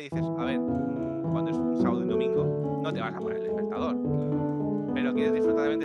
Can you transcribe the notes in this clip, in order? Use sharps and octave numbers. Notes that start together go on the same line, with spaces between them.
E3
B3
C#3
E4
E3
B3
F#3
A3
D3
C#4
F#3
A3
G#3
B3
D3
D4
G#3
B3
A3
E4